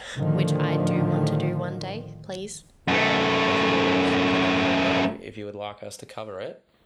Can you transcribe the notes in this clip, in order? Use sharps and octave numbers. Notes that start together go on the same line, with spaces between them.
A2 D3 D#3 F3
F#2 A3